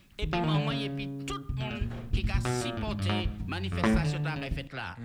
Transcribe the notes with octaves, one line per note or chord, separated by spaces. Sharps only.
D#3
F3
D#3
D3
C#3
C3
B2
A#2
A#2
A2
A2
A#2
B2
A#2
A2
G#2
G2
G#2
G#2
F#2
F2
A2
D#3
D3
C#3
C#3